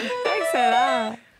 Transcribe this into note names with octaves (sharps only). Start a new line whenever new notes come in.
B4
D5
E5
F#5
F#5
E5